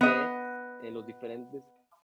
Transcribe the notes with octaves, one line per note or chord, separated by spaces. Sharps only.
B3 D#5